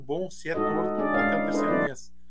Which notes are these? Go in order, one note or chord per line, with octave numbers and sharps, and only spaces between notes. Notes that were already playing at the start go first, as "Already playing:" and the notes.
G#3 D#4 F#4 A4 D#5
C#4 D4 G#4 D5
G#3 C#4 D4 E4 A#4 F5
D4 E4 A4 B4 C5 D#5
F#3 C4 D#4 E4 D5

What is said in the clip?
bom se é torto até o terceiro mês,